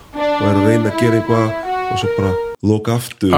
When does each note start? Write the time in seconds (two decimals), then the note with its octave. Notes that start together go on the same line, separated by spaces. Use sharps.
0.17 D4
0.55 D4
0.92 E4
1.28 E4
1.66 F#4
2.04 A#4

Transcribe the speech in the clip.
og er að reyna að gera eitthvað og svo bara loka aftur.